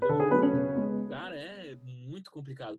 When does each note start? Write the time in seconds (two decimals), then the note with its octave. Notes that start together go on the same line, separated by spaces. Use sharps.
0.02 B4
0.09 D3 A4
0.20 G#4
0.31 F#3 A3 B3 B4
0.43 C#4 C#5
0.53 C#3
0.75 G#3 B3